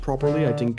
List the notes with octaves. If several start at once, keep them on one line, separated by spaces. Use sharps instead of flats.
D3